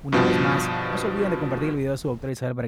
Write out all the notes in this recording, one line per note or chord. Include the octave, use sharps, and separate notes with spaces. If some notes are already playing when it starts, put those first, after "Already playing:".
G2 B2 F3